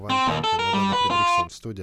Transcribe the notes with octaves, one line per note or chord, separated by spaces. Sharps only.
C4
D#2
A4
A#4
G3
B4
F4